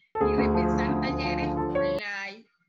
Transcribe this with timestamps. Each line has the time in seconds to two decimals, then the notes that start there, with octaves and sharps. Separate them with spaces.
0.15 A4
0.21 D2 G#4
0.38 D2
0.54 F3
0.72 D3
0.89 D2
1.07 D2
1.24 F3
1.41 D3
1.57 F3 A4
1.75 C#5